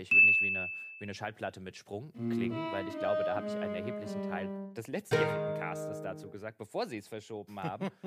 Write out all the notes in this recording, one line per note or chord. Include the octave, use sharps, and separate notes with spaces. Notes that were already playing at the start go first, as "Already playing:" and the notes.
E7
A#2
E4
D#4
G#3
G3
D#3 G#3 A#4